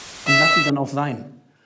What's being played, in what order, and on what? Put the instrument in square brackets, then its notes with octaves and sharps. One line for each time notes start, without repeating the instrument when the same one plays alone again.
[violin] E5